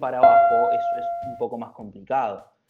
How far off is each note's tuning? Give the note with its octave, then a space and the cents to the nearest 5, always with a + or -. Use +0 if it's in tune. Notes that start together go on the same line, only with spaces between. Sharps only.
F5 -25